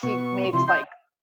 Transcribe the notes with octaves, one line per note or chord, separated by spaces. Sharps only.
B2 B3 C#6
C3 F3 E4 C6
D#5 C6 G6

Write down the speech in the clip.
He makes like